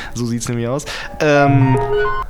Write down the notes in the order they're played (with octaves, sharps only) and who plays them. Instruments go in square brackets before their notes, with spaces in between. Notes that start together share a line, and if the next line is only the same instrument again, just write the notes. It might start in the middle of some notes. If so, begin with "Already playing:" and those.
[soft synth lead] F5
B2
A#5
G#4
F#6
C6